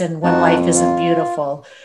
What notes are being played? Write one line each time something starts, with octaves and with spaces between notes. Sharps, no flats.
F2 D#4 F#4 A5
F4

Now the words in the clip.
and when life isn't beautiful?